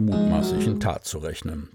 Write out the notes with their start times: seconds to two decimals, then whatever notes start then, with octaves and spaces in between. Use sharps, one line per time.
0.12 G#2 F3 G#3
0.42 F#2 F#3
0.56 G#3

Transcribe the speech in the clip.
mutmaßlichen Tat zu rechnen.